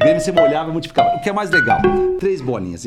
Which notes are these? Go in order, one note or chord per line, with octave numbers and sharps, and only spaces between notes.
D#5
E5
F5
F#6
G5
F#4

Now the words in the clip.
Grêmio você molhava e multiplicava. O que é mais legal? Três bolinhas.